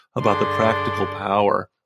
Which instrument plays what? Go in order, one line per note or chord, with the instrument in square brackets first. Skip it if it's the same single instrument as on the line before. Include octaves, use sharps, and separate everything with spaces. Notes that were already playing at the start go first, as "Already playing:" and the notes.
[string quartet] G2 D3 D4 [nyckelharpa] G#4 C6 [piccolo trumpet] D5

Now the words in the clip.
about the practical power